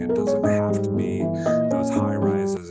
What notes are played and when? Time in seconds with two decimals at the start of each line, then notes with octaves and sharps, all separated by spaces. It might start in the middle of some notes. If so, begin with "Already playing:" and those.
Already playing: B1
0.09 A#4
0.17 G#3
0.27 C#5
0.43 G#2 D#5
0.69 G3
0.94 G1
1.20 E3
1.46 A#2 D#5
1.71 C#4
1.96 G#2
2.22 G3